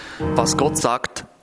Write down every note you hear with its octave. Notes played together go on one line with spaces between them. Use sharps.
F#1 F#2 D#3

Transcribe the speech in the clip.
was Gott sagt